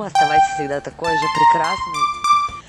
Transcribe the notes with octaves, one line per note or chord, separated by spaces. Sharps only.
G5
A5
C6
A#5
C6
D6
D6